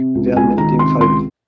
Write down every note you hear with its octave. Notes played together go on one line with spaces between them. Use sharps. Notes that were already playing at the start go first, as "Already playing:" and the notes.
Already playing: C3
C#2
C#2 G#5
D#3 A#5
C3 C6
C#2 C6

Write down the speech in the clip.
werden in dem Fall,